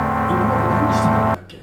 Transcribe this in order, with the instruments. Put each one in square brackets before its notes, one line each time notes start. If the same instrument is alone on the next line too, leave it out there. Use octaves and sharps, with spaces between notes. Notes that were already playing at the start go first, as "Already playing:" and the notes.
Already playing: [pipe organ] E2 D3 A3 C4 [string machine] A2
[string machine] A2